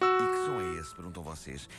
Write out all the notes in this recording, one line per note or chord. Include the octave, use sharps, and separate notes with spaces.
F#4 E6